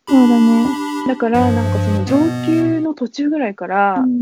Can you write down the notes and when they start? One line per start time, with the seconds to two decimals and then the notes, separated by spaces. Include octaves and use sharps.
0.07 D4 G4 B5
1.34 G2 F3
2.07 B2 B3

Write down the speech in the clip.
そうだね。だからなんかその上級の途中ぐらいから、うん。